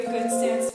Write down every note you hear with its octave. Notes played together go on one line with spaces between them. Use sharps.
A#3 F5
C5
G4